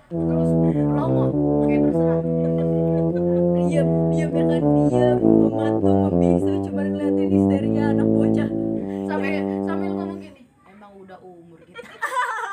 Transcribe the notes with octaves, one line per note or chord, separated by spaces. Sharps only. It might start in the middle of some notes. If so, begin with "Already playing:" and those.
E2 E3
D2 D3
C2 C3
D2 D3
E2 E3
E2 E3
F2 F3
E2 E3
E2 E3
D2 D3
B1 B2
A1 A2
A1 A2
G2
F2
G2
G2
G2
G2
A1 A2
A1 A2
G2